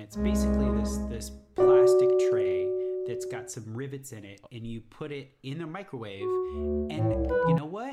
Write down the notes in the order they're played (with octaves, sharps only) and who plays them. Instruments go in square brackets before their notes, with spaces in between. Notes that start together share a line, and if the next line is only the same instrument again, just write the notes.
[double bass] C2 G#3
[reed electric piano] F#4 D5
[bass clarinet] F#4
D2
A2
C2
B4
E3